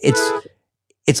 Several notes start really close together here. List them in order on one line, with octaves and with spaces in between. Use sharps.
A4 B4 E4 G#4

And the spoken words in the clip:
it's it's